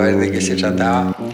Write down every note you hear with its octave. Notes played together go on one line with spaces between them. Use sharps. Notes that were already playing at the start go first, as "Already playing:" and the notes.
Already playing: G2
F#2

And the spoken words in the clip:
ver de qué se trataba.